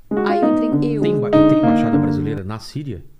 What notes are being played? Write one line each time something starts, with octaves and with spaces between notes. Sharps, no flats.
G#3
F#4
F4
B3 D#4
D3
G#3
D3 D#4
A#3
D3